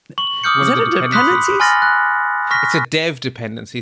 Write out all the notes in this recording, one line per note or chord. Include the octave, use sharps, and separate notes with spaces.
C#6 F#7
D6 D#6 F6 G6 C#7
B5 C6 D#6 F#6 B6
G#5 B5 C6 F6 A6 A#6
F#6
C#6 F6 A#6 B6